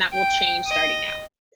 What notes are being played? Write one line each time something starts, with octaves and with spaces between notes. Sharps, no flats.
G5
D#5